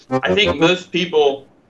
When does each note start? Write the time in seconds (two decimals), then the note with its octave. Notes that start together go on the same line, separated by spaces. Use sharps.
0.12 C3 C4
0.28 F#2 F#3
0.45 F2 F3
0.61 E3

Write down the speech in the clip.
I think most people,